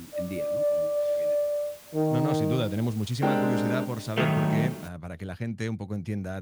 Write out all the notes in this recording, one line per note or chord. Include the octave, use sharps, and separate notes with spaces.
D5
D#3
G#3 C4 D4 G4 A#4
G2 D#3 F#3 A3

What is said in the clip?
día, ¿no? Como, como bien decía. No, no, sin duda. Tenemos muchísima curiosidad por saber por qué, ah, para que la gente un poco entienda